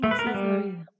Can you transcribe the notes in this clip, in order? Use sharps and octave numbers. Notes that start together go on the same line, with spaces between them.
A3
B4
A#4
B3
G3